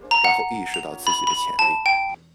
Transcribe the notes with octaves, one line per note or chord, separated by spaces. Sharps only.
A#5
F#5
F7
B5
B5
A5
G5